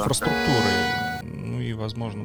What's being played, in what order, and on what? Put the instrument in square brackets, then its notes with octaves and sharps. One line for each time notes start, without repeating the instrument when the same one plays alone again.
[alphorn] A#3 [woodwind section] G#4 C#5 G#5 [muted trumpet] B4 [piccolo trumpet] F#5